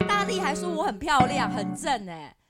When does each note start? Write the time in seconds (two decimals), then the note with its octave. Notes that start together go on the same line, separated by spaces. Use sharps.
0.01 F#3 G#3
1.20 C3 F#3 A3 D4 F#5